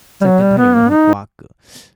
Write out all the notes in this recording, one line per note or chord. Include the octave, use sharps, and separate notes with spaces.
G3
F#3
G3
B3
A#3
D#4